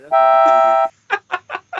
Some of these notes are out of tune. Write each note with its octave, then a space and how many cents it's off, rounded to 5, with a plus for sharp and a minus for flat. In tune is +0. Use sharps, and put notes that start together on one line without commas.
E5 +0 G5 +0 A#5 +0